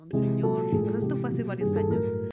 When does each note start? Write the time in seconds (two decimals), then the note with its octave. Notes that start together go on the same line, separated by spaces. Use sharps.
0.13 C3 E3 G#3 G#4
0.42 A#2 F#3 A#3 A4
0.72 A2 F3 G#3 G#4
0.82 A4
1.02 C3 E3 G#3 G4
1.31 B2 F#3 A#3
1.61 G2 D#3 G3 A#3 G#4
1.76 A4
1.90 A2 F#3 A3 A#4